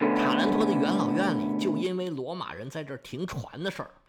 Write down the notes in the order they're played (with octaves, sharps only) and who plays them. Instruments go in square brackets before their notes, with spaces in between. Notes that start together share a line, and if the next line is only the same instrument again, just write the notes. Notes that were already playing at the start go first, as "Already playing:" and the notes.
[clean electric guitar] B2 D3 A3 B3 C#4